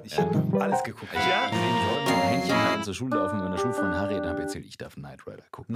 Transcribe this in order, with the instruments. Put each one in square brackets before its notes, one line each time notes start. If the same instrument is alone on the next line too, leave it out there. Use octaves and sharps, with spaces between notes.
[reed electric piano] E3 F#3 G#4 A4 G#5
G#2 C3 D#3 F3 G3
G3 B4 D5
C5 F#5 G5 A#5
[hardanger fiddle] E4 F5 [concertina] F#5 B5
[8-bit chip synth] A2 F3 [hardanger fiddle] A#3 [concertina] A#5
[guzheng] F2 C#4 [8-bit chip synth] F#3 C7
[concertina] C#4 D#5 [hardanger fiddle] E4 [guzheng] G#4
[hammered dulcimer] D4
G4
D4